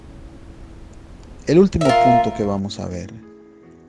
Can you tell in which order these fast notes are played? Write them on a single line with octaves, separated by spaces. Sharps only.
E5 A#4 F4